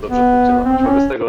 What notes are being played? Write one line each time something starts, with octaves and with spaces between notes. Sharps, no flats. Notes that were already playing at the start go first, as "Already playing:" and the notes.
B3
C4
C4
C#4